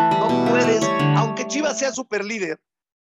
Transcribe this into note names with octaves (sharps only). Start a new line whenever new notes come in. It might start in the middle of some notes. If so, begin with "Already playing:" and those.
Already playing: E3 A3 A4 B4
G3
B2
A3
A3
G3 C#5
D3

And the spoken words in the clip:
No puedes, aunque Chivas sea super líder,